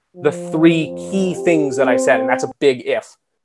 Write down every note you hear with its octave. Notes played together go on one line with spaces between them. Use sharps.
F3
F2
G4
C4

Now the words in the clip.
the three key things that I said, and that's a big if,